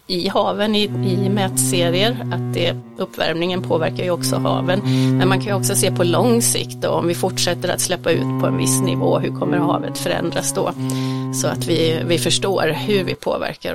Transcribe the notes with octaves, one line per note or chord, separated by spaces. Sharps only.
A#2
B2
C3
B2
A#2
B2
C3
C3
B2
B2
C3
D3
C#3
C3
B2
C3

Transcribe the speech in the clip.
i haven i, i mätserier, att det, uppvärmningen påverkar ju också haven. Men man kan ju också se på lång sikt då, om vi fortsätter att släppa ut på en viss nivå, hur kommer havet förändras då? Så att vi, vi förstår hur vi påverkar